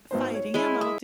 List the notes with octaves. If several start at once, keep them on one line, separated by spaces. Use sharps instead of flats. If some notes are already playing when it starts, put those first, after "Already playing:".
G#1 B3 C5
C#5
G#3 E4
E5 D#6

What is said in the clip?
feiringen av at